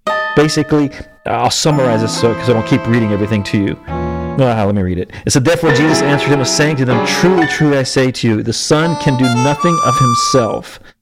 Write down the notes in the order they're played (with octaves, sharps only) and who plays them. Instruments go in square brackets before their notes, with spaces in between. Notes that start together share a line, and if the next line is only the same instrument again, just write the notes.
[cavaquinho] D#5 A5
[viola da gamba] E3 C4 D4 [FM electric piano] E5 A5 D#6
[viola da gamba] E4 [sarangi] C5
[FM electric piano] D#2 [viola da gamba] A#2 E3 F4 [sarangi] C#4
[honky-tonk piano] F#1 B3 A#4 A6
C3 F#3 E4 G#4
C#3 F#3 G3 C#4 D4 G#4
F#5 A6
[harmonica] D4
F5
A4
D6